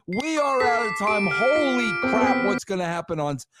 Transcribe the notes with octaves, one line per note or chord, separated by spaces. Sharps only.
C7
D6
A4 B6
B6
G4 D7
F6
F4 B6
D7
C4 D7
B3
C4
B6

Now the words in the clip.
We are out of time. Holy crap, what's going to happen on?